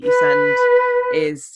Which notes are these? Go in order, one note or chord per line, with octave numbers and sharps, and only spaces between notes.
B4